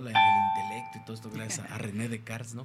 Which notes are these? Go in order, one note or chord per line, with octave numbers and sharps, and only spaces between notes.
G5 A5